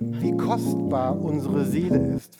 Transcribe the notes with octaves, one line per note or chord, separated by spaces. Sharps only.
A#2
F3 G#3 C#4 F4
A#2
F3 G#3 C#4 F4
G2
E3 G3
G2
E3 G3
F1
E2 C3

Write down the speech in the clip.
wie kostbar unsere Seele ist,